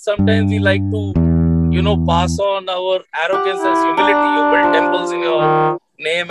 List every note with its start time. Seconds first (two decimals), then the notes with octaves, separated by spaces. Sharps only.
0.19 G2
1.16 E2
3.33 G4 F#5
3.60 E4
3.97 D4 D5 G5 A#5
4.63 F3
5.40 D#3